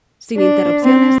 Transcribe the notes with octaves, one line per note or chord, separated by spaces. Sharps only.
D4
C4